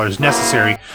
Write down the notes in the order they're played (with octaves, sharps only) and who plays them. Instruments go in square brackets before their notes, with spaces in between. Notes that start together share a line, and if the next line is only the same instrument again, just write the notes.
[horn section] C#3 F#3 B3 E4 [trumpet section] A#3